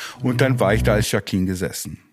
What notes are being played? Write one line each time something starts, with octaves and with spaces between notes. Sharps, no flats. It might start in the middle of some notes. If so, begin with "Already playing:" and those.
B2
B1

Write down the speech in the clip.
Und dann war ich da als Jacqueline gesessen.